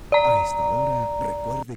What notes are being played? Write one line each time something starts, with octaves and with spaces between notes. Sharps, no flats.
D5 A#5